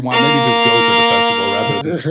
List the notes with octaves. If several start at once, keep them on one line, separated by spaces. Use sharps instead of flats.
A#3 F5